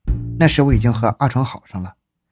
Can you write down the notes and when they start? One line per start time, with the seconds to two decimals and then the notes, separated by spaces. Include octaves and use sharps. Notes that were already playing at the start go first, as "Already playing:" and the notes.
0.08 A#1
0.72 A2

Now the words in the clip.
那时我已经和阿成好上了，